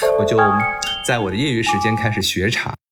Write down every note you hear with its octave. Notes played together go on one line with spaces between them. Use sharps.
A4 C5 D5 E5 A5 C#6
G5 G#5 C#6 D#6 F6 G#6
C#7
F7 G7
D#4
G#5 D6